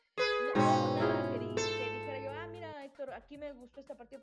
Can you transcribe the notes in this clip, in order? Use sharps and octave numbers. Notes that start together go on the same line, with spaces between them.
G#4 B4
G#2 B2 C4 C#4
E4 F4 G#4
A4 C5